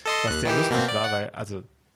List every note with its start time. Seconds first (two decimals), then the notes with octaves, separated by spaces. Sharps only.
0.06 A4 D#5 C6
0.27 D#2 F#6
0.45 D#3 E3 G4
0.70 B2 A#3 C4
0.88 D5
1.04 F#5